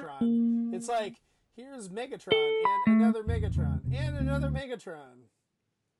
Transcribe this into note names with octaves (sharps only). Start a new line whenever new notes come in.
A#3
A4
B5
A3
A1 E2
E2 C#3 G#3
E1 C3
D2 C4